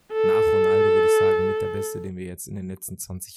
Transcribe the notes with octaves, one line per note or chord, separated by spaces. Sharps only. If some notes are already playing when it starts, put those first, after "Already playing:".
A4